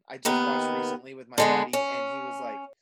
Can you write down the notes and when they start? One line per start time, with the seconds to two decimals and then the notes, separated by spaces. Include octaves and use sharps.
0.25 D#2 D#3 B3
1.38 D3 G#3 B3
1.73 C#4